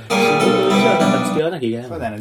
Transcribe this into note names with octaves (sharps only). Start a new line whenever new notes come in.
A#2 G3 A#3 G#4
B1 A4
B2 G3 E4
B1 D4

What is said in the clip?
新人のうちはなんか付き合わなきゃいけないそうだよね。